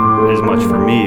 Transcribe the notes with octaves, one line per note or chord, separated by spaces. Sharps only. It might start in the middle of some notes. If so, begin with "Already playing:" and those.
Already playing: A2 C6 D6
A3
A#3
G3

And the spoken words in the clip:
as much mm-hmm. for me.